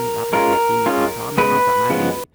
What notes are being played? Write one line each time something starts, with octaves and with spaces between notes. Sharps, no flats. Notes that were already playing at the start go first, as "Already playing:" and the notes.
Already playing: A#4
G#3 C#4 F4 A#4
G#3 C#4 F4
C#3 F3 G#3 B3 B4
C#3 F3 G#3 B3